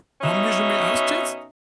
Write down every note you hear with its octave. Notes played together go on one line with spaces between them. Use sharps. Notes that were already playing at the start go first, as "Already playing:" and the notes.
B2 C#4 D#4 E5